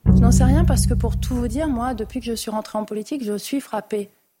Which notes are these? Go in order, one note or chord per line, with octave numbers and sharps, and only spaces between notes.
G1 C2 F#3